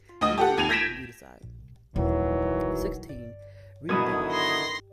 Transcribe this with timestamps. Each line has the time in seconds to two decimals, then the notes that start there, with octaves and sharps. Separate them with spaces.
0.21 D2 D#5 D#6
0.38 G4 A4 F#5
0.57 D#2 G#6 D#7 F7
0.69 G6 G#6 A#6 B6 D7 E7
1.96 D#1 D#3 E3 F#3
3.89 B2 D3 D#3 F#3 E4 B5 D#6 G#6
4.32 C6 A#6